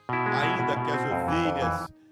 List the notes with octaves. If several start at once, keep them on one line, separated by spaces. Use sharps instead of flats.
B2 E4
G#3
B2 E4
B2
B2
C4
F2
E3
F2
E3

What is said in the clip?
ainda que as ovelhas